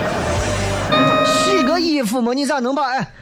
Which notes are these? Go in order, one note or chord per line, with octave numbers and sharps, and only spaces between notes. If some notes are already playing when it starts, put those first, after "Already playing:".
C4 C#4 D#5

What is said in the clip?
洗个衣服嘛，你咋能把哎？